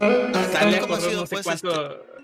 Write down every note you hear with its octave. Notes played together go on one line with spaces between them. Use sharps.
G#3
B3
F#3
G#3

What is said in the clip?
ah, que sale a Cosmos ha correr sido, no sé pues, cuánto.